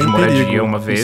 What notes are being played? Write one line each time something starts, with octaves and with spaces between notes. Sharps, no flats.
E6
B5
C#5